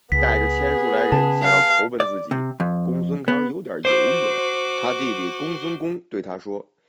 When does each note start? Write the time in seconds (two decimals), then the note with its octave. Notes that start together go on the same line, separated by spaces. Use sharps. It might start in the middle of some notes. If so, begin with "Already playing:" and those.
0.12 C#2 B3 G#4 B6
1.12 C#3 A5
1.43 F5
2.00 D5
2.31 C3
2.60 F2
3.28 B3
3.85 F#4 C5 D6